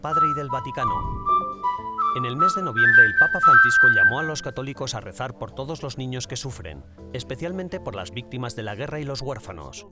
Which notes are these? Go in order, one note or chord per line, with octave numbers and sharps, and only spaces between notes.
E6
B5
D6
B5
D6
B5
E6
D6
E6
G6
A6
G6
G6
E6
G6